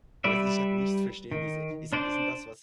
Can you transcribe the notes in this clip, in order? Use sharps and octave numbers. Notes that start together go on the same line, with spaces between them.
G3 B4 D5 E5
D#3
D4 C5 D5